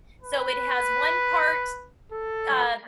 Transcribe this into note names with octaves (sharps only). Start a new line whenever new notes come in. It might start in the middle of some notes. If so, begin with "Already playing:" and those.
B4
A4